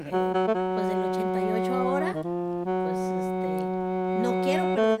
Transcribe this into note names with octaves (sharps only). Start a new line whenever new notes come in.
F#3
F#3
A3
F#3
D#3
F3
F#3
A3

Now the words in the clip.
eh, pues del 88 ahora, pues este, no quiero perder